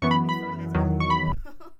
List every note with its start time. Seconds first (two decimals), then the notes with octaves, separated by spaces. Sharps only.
0.02 F#2 E3 B3 C#6
0.11 B5
0.29 B5
0.74 E2 D#3 F#3
1.00 C#6
1.10 B5